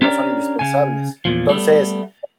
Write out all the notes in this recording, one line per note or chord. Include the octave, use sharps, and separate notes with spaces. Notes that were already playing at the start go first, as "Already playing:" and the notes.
C#4 D4 G4 A#4 C#5 D5
C#3 G#5
E2 A#2 F3
G3 A3 B3